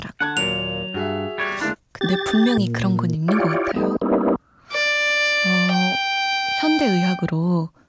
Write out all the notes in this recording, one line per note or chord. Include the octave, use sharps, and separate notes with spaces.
D3 F#5 A5 G#6
D#2 A#2 F#3 F7
G2 F#4 G#4 E5
G3 C#5
D2 G#3 A#3 D4 E4
G4 A6
A#2
E4 F4 G4 C#5 D5
G3 A3 B3 D#4
G3 A#3 B3 C#4 D#4 E4
D5
G5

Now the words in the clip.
라고. 근데 분명히 그런 건 있는 것 같아요. 어, 현대의학으로